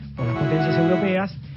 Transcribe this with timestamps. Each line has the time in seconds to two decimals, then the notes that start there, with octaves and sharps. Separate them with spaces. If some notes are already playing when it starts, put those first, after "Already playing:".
0.18 E2 C#5
0.36 E3 G#3 E4 F#4
0.59 F#4